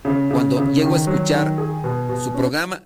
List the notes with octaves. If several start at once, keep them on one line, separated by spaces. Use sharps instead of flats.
C#3
C#3
C#3
D#3
F#3
D#3
G#4
B2
B2
C#4